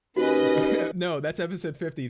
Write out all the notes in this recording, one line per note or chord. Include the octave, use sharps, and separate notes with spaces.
D#2 C#4 F#4 B4 D#5